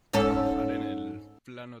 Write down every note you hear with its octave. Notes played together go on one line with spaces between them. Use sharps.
G#2 C#4 A4